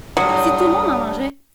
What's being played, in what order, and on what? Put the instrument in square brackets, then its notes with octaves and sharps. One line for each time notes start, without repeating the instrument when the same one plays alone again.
[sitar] D#2 A2 [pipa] F#3 [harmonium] G3 D4 [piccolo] D#6